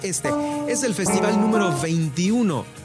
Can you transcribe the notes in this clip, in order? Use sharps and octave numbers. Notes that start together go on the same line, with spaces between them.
D4
F#3 G#3 A4
F4